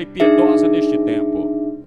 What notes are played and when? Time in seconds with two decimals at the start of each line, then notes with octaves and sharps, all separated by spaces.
0.20 D4 D#4 G#4 E5